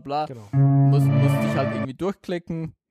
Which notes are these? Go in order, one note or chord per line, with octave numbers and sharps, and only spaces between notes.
C#3
A2 D5